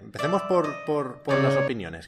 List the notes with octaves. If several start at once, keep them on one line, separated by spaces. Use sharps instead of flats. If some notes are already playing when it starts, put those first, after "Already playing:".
D5 E5
D#5
C#3 D#4 C#5 D5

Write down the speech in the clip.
Empecemos por, por, por las opiniones.